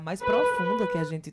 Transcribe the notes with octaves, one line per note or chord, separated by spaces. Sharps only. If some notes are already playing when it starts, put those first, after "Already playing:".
B4
B4